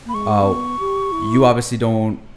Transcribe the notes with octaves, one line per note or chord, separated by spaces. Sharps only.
A#3
B5
G#3 C#6
C#4
B3
G4
E4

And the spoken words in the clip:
uh, you obviously don't